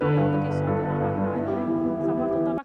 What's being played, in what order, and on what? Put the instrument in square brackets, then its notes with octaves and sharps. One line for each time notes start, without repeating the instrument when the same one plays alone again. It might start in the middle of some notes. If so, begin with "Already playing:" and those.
[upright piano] D3 [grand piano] B4
[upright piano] G2
G2
G1
[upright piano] G2 [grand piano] A4
[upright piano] G1
G2
G2
[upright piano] B3 [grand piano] E4
[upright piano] G3 [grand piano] G4
[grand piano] E4
[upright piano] E3
[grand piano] G4
[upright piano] B3 [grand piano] E4
[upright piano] E3 [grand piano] G4
[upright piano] B3 [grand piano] E4
[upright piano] E3 [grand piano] G4